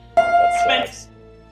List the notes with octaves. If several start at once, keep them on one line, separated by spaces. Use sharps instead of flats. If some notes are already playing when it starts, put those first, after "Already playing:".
F5